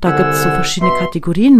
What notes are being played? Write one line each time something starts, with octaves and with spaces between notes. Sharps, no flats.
C2 D3 F#5 G#5 E6
B2 E5 C6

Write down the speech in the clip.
Da gibt es so verschiedene Kategorien.